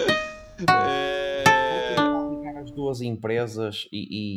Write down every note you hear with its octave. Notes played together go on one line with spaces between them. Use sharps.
D#5
F#4
A4
D4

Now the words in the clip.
É... Vou tentar ligar as duas empresas e.